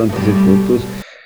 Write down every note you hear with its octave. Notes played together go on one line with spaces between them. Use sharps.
B2 G3 A3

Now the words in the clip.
Und diese Fotos